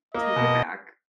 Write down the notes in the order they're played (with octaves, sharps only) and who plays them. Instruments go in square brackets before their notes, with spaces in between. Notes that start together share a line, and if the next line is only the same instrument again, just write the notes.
[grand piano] A#3 [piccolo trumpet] D#5
[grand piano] B2